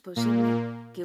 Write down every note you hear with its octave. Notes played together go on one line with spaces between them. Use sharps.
A#2 A#3
A#2 A#3